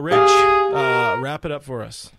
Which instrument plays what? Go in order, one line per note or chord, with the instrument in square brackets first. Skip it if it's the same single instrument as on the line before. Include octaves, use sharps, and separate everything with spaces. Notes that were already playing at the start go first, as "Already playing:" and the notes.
[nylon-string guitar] G4 F5 [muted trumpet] G#4
[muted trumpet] A#4